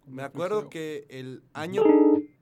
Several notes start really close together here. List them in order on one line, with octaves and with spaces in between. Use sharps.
A4 G#4 D#4 D4